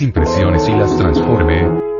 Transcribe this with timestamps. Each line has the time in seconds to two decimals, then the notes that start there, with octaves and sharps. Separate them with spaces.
0.17 E2 A4
0.26 C5
0.35 C#5
0.41 D#3
0.54 A4
0.65 D#3
0.72 F#4
0.91 E2
1.16 E2
1.40 D#3
1.65 E3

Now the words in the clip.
impresiones y las transforme.